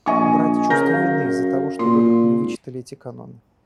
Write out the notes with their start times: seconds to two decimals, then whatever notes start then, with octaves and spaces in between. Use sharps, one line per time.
0.06 A#1 D#5 G#5 C#6
0.70 C#3 A#4 G6 A#6
0.93 F#2 F5
1.79 A#2 C6
2.40 G#1